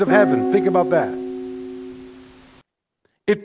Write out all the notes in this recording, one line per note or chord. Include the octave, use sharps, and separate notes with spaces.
C4 F#4